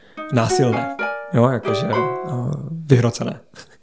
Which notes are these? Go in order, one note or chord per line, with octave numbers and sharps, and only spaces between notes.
D#4
F#4
C#4 F5 G#5
A#4 D5 G#5
E4 G4 G#4 D5
E4 F#4 C5 B5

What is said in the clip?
násilné, jo, jakože uh, vyhrocené.